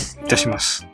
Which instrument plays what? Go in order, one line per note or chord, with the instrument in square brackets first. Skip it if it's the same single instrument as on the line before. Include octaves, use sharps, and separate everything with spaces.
[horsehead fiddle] D4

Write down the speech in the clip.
いたします。